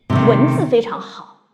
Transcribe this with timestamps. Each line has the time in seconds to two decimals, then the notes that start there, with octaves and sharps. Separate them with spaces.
0.10 C3
0.13 A3
0.15 D#3